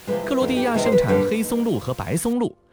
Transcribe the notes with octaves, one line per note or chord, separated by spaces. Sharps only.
C3 F3 G#3 B4
F2 D#3 G#3
G4
G#4
C3 D#3 G#3 B4
C5
B4
D3 G3 B4